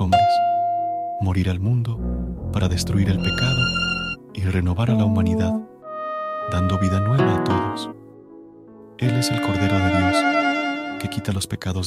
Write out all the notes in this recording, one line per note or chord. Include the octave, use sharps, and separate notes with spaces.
F5
B1 F3
F1
F6
A3
D#5
B2 E3 F#3 G#3
A#3 D#4
D4 F5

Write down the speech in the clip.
hombres, morir al mundo para destruir el pecado y renovar a la humanidad, dando vida nueva a todos. Él es el Cordero de Dios, que quita los pecados